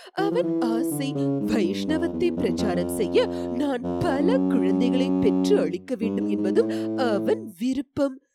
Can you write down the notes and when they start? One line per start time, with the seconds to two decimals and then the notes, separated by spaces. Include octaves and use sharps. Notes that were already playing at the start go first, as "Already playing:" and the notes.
0.18 E3
0.31 F3
0.43 E3
0.91 D3
1.15 C#3
1.40 G#2
1.64 G2
1.88 F2
2.13 E2
2.37 F2
2.47 E2
2.58 F2
2.73 F2
3.83 F2
4.19 F#2
6.02 G2
6.20 G#2
6.38 G#2
6.56 A2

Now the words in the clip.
அவன் ஆசை. வைஷ்ணவத்தை பிரச்சாரம் செய்ய நான் பல குழந்தைகளை பெற்று அளிக்க வேண்டும் என்பதும் அவன் விருப்பம்.